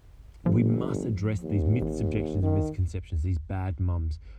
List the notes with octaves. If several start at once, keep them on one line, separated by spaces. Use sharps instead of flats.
G1 F3
D#2
A1
D#3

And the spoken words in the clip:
We must address these myths, objections, and misconceptions, these bad mums,